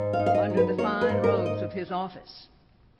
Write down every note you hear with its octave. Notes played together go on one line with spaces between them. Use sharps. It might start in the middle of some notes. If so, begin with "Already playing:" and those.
Already playing: G#2
F5
D#4
F5
D#5
F#3
B4
A#3 C#5
B4
G#2
A#4
D#4
D#5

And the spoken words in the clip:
under the fine robes of his office.